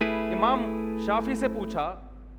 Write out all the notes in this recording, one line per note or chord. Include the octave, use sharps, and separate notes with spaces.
A3 E4 G#4 B4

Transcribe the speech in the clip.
امام شافی سے پوچھا